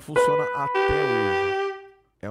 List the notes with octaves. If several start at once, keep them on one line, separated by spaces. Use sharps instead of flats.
B4
G4